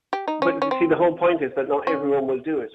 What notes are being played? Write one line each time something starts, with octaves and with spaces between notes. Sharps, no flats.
G4
D#4
C#4
C#4
C4
C#4